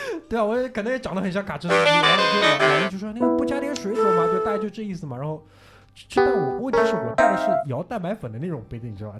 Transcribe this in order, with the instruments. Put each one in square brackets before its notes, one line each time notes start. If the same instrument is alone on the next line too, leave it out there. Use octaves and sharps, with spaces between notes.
[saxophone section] G2
D4
G#3 B3 C4 D5
C#3 G#3 B4 C5
E3 G#3 A3 D4 D#4
A2 C3
[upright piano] B3 E4
[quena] A4
[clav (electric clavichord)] B3 [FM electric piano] G4
[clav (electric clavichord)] A3 C#4 [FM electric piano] A#4
[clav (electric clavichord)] C4 D#4 [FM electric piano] E5 F5